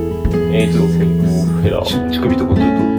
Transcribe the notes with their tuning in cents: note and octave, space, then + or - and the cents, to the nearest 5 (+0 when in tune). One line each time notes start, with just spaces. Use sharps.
E3 +35